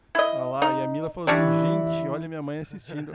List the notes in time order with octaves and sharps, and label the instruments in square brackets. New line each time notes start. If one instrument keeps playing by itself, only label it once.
[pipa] E4 D#5
D#4
[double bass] E3 E4 [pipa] G3 C#4 D4